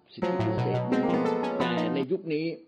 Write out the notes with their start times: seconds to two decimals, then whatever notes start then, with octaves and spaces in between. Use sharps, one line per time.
0.22 F3 F#3
0.39 A2
0.57 B2
0.74 B2
0.92 G#3 C4
1.03 A#3
1.08 F3
1.14 B3
1.25 A4
1.43 C#4
1.60 F3 B3
1.77 D#4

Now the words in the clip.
สิทธิพิเศษนี้แต่ในยุคนี้